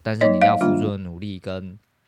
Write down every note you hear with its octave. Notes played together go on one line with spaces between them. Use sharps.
F#3 A#3 D#4 C#5 D#5
D#5 F5
D#3 G3 A#3 D4 F4